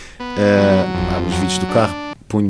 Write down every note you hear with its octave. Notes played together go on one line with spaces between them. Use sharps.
B3
F#3
F2
F#3
D4